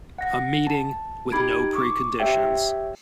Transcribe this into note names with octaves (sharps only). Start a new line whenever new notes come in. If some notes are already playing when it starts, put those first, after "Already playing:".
F#5 A#6
A5
D#4 G4 B5 G#6 D7
C#6 D6
G4 C#5 E5 G5